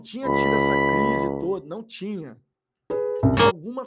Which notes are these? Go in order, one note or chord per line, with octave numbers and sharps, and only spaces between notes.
C#2 B5
G#4 B4
C2 F#2
G#2 C#3 A#3